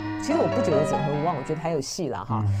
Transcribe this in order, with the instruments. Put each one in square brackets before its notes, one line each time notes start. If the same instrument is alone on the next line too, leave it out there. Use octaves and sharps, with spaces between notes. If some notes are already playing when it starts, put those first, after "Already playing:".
Already playing: [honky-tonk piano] G#2
G3 E5
C#5
C#5
G3 D#5
G#5
C#2